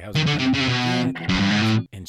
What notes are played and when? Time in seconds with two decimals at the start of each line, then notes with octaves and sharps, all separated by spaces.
0.16 D#3
0.27 D3
0.39 C3
0.54 C#3
0.61 C3
0.68 B2
1.29 F#2
1.40 G2
1.51 G#2
1.62 A2